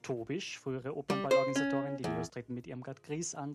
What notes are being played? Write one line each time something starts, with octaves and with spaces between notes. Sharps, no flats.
G3
C5
C#4
E2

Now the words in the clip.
Tobisch, frühere Opernballorganisatorin. Die Neos treten mit Irmgard Gries an.